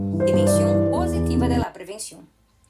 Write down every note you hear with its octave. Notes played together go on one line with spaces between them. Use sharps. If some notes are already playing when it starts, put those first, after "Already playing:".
Already playing: G2
E3
C5
G2
D5
E3
E3
E2
E2
C3